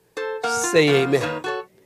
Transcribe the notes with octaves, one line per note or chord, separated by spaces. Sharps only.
A4 C5
A#3 A#4 F#5
F4
C#3 F3 A#3
D#3 E3 A#3 D#4 B4 C#5
F#4 A4 C#5